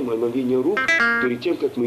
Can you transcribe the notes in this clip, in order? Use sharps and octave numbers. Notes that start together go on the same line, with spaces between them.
C4
E4
A#3